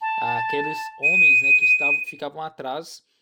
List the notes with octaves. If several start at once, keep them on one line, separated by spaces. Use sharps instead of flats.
A5
D#7